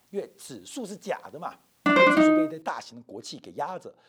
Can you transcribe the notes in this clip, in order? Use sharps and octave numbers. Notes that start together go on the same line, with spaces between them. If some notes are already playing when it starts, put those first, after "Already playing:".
D4
C5
D4
D#4